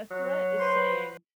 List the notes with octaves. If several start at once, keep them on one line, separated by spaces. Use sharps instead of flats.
F#3
B4 C5 C6